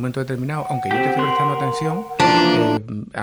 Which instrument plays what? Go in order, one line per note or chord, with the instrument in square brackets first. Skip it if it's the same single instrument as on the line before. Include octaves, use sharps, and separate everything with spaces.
[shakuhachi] F#5
[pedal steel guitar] C4 G4
A#4 C6 F#6
[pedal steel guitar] E3 F3 A#3 [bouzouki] D4 [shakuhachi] F4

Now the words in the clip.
momento determinado, aunque yo te esté prestando atención, a